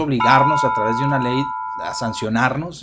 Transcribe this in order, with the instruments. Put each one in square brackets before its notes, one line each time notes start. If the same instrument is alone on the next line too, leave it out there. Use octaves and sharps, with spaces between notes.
[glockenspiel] A5 B5 E6 F6 C#7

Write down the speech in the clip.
obligarnos a través de una ley a sancionarnos?